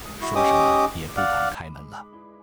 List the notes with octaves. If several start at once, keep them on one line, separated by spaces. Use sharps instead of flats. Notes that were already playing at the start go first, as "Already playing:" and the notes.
E4 F#4
C#4 G4 D#5 D6 D#6
D5 F5 F#5